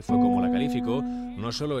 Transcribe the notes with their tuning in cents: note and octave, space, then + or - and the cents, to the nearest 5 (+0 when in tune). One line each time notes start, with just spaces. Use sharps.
B3 -10